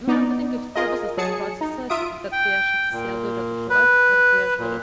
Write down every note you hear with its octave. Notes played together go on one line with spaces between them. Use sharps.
B3 D#4 D5
F4 G#4 A#4 D#5
F#3 G#4 A5 C#7
D#4
F4 E5 D#6 D7
G5
A#2
B4
A#2